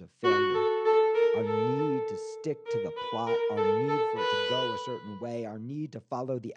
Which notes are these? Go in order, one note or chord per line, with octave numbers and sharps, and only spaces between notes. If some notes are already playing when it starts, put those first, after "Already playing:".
F#4
A4
A4
A#4
A4
A#4
B4
A#4
A4
A4
B4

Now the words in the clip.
of failure, our need to stick to the plot, our need for it to go a certain way, our need to follow the